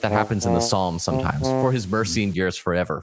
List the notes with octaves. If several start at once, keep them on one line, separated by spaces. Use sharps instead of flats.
G#2
A#2
C3
C3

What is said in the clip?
That happens in the Psalms sometimes. For his mercy mm-hmm. endures forever.